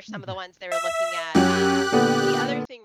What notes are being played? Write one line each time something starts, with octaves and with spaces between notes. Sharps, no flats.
E5
F#2 F#3 C#4 G4 F#6
A#2 D3 B3